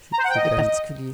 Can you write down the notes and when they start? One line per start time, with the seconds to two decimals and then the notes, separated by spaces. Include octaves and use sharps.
0.12 A#5
0.18 C5
0.24 F#5
0.29 G5
0.35 D#5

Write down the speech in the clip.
de particulier.